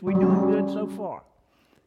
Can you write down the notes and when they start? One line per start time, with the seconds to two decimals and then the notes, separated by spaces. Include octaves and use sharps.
0.07 G3
0.15 F#3
0.23 C#4
0.30 G3